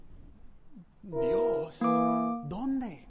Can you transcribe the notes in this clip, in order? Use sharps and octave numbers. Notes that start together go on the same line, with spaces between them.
B2 E4 A#4
E3 A#3 D6